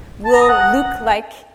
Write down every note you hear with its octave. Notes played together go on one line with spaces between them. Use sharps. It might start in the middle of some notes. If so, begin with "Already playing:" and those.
A5
A#5
D#6
F#5